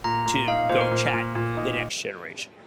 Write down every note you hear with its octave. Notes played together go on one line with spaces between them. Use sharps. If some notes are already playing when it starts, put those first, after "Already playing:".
A#2 A#5
A#2
D#4 F5
A#2 C5
A#4
A#2
A#2
A#2
D#4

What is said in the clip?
to go chat the next generation.